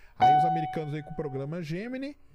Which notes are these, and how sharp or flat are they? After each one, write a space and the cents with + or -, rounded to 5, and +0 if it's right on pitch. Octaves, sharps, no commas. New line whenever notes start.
F#5 +15